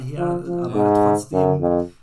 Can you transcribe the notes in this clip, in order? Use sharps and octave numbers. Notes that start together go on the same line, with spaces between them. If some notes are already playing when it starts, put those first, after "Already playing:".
F3
F3
G#2
F#2
F2